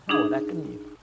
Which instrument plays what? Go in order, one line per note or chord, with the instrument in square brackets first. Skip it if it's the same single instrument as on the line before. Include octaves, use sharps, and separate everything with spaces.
[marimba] D4 D#4 G#4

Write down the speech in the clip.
那我来跟你